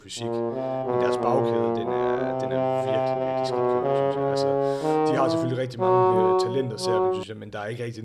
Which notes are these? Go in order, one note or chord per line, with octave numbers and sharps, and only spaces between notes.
A#2
C3
B2
A#2
B2
C3
C3
C3
C3
B2
C#3
C#3
D#3
E3
F#3
F#3
F#3